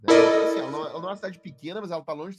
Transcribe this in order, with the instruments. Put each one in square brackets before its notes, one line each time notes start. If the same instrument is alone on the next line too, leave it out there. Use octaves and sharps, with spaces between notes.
[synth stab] E4 A4 A#4 D5 D#5